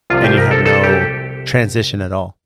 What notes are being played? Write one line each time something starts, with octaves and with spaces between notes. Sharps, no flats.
C2 C3 F3 F4
G4
A#4
A4
A4
G4